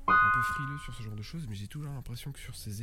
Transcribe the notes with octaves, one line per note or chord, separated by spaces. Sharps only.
C6 D#6 F#6